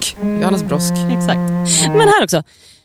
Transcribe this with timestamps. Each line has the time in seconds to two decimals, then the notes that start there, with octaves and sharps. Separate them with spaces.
0.18 G#3
0.71 F3
1.77 D#3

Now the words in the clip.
Brosk. Johannes Brosk. Exakt. Men här också.